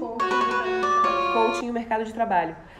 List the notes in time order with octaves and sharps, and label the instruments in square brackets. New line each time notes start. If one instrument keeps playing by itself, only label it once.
[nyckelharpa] F#4 [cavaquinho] C#5
[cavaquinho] B4
C#5
B4
[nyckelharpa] F#4
[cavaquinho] D5
[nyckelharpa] F4 [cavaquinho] C#5